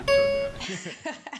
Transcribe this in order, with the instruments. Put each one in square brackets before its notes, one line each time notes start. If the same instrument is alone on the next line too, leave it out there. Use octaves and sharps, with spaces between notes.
[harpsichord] C#5